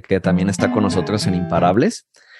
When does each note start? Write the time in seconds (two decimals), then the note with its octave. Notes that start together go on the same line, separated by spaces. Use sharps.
0.24 F3
0.59 G#3 B3 C4 C5 D5 E5
0.91 D3 G#3 A#3 G#4
1.21 E3 G4
1.55 A2 C#3 F3 D4 B4